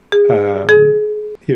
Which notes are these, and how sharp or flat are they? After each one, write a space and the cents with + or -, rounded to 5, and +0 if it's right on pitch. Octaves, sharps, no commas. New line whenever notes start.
G#4 -25
G#4 +30